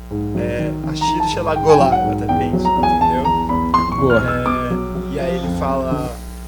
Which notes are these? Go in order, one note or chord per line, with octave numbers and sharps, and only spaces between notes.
G#2
F#3
D#3
D#3
A#5
D#3
A5
G#2
G#2 G5
G#5
G5
F#3
F#5
G#2
E2 G5
F#3
A#5
E2
G#5
E2 A5
E2 A#5
E2 B5
E2 C6
C#6
E2
F6
B2
E6
B2 D6
F#3
F#3
F3
F2
F2
D3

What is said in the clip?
É, a Shir Shelagolá, eu até penso, entendeu? É uma boa. É, e aí ele fala